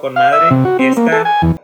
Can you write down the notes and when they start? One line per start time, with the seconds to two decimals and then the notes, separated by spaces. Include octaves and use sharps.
0.16 F5
0.32 E5
0.51 C3
0.65 F#4
0.79 C4
0.97 A#3
1.12 A4
1.25 G#5
1.42 E2